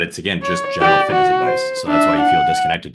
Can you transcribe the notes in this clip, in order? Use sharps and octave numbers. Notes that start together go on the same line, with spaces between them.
C#5
G4 D5
F#4
C5
D4 E5
F#5